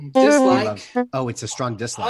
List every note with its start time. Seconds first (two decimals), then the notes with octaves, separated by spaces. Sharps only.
0.16 C4
0.27 D4
0.39 C4
0.96 B3